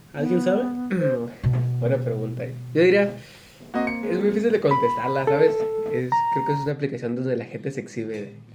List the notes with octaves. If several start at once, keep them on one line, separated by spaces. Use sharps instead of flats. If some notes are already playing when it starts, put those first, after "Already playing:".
B3
C5
B2 B3
A#3 C4 F#4 D#5
C#7
G#3
B5
A4
A#5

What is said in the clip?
¿Alguien sabe? Buena pregunta. Yo diría, es muy difícil de contestarla, ¿sabes? Es, creo que es una aplicación donde la gente se exhibe